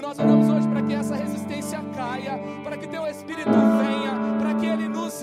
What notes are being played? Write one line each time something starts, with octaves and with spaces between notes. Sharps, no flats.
D3 A3 E4
A2 G#3 C#4 E4